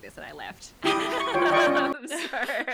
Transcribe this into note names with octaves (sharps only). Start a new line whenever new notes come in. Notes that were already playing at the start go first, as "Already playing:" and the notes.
E4 G4 D#6
C#6
F4 C#5 G5
F4 D5 D#5 G5 C#6
C#4